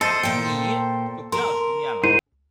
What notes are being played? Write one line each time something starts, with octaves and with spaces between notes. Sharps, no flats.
A4 C5 D#5 A5 C6
A#2 G5
A#4 C6
G#2 E4 A#4 C5 D#7